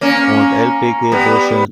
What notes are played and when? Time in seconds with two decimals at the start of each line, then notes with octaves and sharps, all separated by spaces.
0.01 A#3 C#4
1.12 G3 B3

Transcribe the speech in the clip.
und LPG-Busse